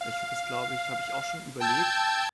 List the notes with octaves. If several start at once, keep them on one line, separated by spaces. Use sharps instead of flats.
F5
G5 A5 E6 G6 G#6